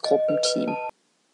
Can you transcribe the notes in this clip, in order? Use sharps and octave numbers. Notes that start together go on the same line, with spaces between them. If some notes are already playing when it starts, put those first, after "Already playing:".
D#5
B4
B4
A5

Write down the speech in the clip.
Gruppenteam.